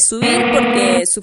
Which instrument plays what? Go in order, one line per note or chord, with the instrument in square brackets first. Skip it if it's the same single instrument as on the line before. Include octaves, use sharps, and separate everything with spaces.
[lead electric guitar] A#3 B3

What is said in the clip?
subir porque su